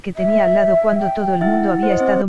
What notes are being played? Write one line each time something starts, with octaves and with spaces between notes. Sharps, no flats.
E5
G5
E4 E5 F#5
C5
D#5
C4 C5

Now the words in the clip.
que tenía al lado cuando todo el mundo había estado